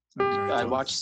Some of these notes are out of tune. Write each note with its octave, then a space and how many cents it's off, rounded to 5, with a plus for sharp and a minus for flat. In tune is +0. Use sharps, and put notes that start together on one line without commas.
G4 +20